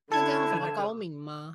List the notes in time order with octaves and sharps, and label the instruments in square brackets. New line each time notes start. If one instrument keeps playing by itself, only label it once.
[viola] D3 [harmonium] E4 [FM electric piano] A4 G#6 [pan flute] A5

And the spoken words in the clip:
那家叫什么那个高明吗？